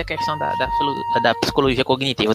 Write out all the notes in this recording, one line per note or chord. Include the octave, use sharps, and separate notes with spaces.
A#5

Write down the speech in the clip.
a questão da, da, da, psicologia cognitiva.